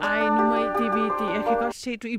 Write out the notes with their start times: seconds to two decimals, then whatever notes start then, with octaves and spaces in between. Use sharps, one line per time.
0.03 D4
0.21 D4
0.39 G4
0.56 G4
0.74 G4
0.92 G4
1.10 C5
1.28 D4
1.46 A#3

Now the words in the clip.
Ej, nu må I, det, vi, det, jeg kan godt se, at du I er